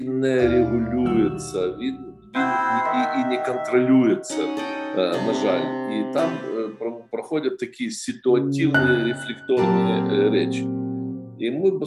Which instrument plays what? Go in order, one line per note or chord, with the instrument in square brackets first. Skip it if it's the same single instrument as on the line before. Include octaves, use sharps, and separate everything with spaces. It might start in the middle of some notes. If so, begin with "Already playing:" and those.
[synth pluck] D#2 B2 E4 D5 F5
A#1 D#3 G3 F#4 E6
[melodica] C4 E4 C5 [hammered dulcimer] F#4 F#5 G5
[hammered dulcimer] D#3 [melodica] E5
[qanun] C#4 D#4 F#4 D#5
A4 D#5 G5
C3 D4
C4 G4 A4 B4
[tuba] C#3
[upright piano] F#6
[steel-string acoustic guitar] A#2 F#3 C4 G4 A#4 A5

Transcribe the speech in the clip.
не регулюється, він він і, і не контролюється, е, на жаль, і там е, проходять такі ситуативні рефлекторні е, речі. І ми